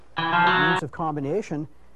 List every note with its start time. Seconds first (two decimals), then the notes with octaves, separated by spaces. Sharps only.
0.18 E3
0.33 F3
0.47 F#3